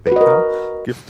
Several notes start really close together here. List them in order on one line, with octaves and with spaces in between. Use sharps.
B4 F#4 D#5 A#4